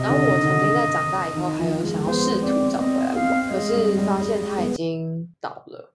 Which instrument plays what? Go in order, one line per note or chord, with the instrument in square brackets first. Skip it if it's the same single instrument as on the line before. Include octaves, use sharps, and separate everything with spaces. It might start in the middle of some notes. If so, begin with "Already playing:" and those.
Already playing: [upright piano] C3 [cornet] D#5
[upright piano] D3
D#3
D3
D#3
F3
G#3
[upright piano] B3 [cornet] C5
[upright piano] C4 [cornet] D5
[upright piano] C4 [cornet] D#5
[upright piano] C4 [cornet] F5
[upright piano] G#3 [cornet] D#5
[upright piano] G3
G3
G#3
B3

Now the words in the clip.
然后我曾经在长大以后还有想要试图找回来玩，可是发现它已经倒了。